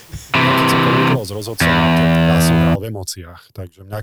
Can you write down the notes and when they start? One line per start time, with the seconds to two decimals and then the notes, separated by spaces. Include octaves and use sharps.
0.35 C3 E3
1.61 E2